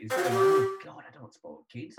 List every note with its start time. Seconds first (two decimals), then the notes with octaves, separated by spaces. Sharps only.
0.10 C5
0.17 F#4
0.24 F#5
0.31 G4